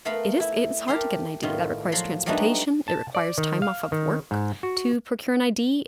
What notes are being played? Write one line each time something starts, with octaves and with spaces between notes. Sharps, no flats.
A3 B3 A#4 F5 B5
E4
G4 A4 A#4 A#5 C6
A2 D#3 B3 F4
F3 F#3 B5 C6
F#3 G3 A3 B3 D4 D#4
A5
D5
D#3
F5
D#3
G#2
F#4